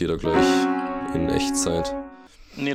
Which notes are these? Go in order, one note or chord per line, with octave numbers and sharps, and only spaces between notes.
D#4
F#3 C4 C#4 F#4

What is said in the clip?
jeder gleich in Echtzeit. Nee,